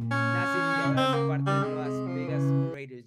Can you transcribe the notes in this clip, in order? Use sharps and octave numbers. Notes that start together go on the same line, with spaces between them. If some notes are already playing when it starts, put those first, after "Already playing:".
Already playing: A#2
C#4
E3
E3
C#3
C3 C4
C#3
A#3
G3
C3 G#3
G#3
F3
C#3 E3